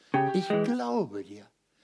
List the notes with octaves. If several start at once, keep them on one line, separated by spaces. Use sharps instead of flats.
C#3 G4 G5
E3 G#3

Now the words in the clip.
Ich glaube dir.